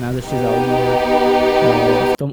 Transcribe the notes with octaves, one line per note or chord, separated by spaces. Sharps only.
B3 D#4 G4 B4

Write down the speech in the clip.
nás ešte zaujímala v tom